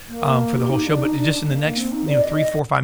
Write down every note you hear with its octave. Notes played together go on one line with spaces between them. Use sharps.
A#3
G4
D#4
D4
D#4
D4
A#3
C4
D#4
D5
D#5
D#5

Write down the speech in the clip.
Um, for the whole show, but just in the next, you know, three, four, five